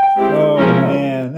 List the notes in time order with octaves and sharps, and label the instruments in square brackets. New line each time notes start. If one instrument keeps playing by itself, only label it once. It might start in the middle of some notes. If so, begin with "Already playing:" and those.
Already playing: [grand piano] G5
[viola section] G#3 C4 E4 G4
F3 G#3 C#4 E4 A#4